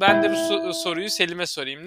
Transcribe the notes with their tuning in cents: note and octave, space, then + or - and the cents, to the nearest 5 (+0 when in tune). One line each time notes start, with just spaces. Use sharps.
E4 +0 G5 -15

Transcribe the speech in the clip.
Ben de bu soruyu Selim'e sorayım.